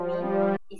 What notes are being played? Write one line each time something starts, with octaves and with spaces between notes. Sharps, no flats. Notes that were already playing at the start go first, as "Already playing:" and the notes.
Already playing: F3
G3